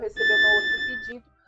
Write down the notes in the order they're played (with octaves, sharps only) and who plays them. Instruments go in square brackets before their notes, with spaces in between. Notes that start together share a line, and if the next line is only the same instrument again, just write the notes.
[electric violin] A6